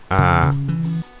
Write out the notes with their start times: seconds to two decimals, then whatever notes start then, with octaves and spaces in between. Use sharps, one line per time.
0.19 C#3
0.43 C#3
0.68 E3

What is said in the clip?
a